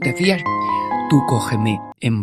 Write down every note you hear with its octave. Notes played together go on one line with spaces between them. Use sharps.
F3 C7
B6
G#2 C6
B5
B3 G#5
D4